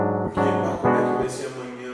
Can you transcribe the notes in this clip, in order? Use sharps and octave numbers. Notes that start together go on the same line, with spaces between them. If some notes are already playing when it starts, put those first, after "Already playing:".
Already playing: G#2 F#3 D4
G#2 F#3 D4
B2 G#3 B3 D4 F#4